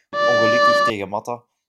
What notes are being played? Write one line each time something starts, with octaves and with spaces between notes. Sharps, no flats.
D5